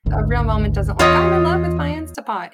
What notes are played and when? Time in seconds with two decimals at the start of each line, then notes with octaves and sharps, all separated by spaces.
0.06 G#1 D2
0.99 E2 F4 C#5 D#5